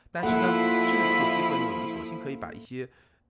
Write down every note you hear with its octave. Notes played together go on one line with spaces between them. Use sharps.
F3 A#3 E4 A4 F#5 B5